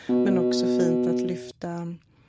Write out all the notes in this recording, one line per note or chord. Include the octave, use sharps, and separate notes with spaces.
B2
B2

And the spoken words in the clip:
Men också fint att lyfta